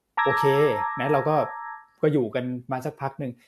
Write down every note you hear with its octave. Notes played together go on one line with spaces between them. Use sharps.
A5 A#5 D6 E6 G#6 A#6